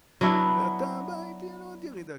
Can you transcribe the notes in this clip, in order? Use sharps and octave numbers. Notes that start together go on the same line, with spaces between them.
F#3 B3 D4 E4